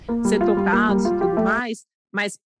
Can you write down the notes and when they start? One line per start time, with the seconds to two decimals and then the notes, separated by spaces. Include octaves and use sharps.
0.09 A#3
0.25 G3
0.41 F4
0.57 G3
0.73 A#3
0.89 G3
1.05 F4
1.21 G4
1.37 A3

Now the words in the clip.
ser tocados e tudo mais, mas